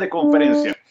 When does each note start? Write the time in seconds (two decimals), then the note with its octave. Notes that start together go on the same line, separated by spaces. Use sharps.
0.20 D4